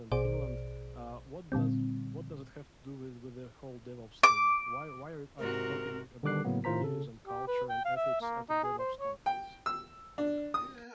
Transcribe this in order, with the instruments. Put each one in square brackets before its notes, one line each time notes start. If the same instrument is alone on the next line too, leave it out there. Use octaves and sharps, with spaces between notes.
[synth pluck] A#1 B2 G#4 C5 D5 D7
A#2 D3 G3 C4
[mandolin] D6
[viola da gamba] G#2 C3 F#4 [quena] A#4
[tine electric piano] D3 D#3 G3 D6 F#6 C7
A2 C#3 F#3 A#3 B3
A2 D#3 F4 C5 A#5 B6
C#3 A4
[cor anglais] G4
B4
G5
F5
E5
A#3
D#4
G#4
C5
C#5
[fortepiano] G5
E6
D4
D#6